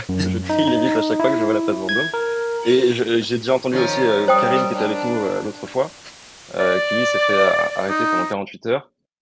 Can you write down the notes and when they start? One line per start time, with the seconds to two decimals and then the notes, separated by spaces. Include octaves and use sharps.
0.09 F#2
0.49 D#4
0.68 D#4
1.20 E4
1.89 G#6
2.14 A#4
3.72 D#3 F3 C#4
4.28 G3 C5 G5 D#6
4.76 D4
6.59 D5
7.89 D#4